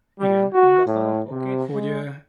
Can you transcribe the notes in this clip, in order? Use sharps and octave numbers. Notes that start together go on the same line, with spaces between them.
G3
F#4
A2
C3
G#3